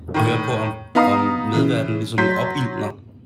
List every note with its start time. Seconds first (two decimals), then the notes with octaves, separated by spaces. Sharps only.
0.14 A2 D#3
0.95 B3 D#4 F5 A#5 D#6 C7
1.54 C#3 E3
2.18 F#3 C6 G6 B6